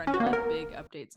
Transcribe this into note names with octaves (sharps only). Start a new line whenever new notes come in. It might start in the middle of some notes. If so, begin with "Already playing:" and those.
C#4
F#4
A#3
B3
A#4